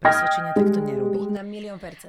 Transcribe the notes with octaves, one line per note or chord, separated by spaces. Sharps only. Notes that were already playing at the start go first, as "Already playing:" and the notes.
D#5 G5 D#6 F6 G#6 A#6
G3 G#3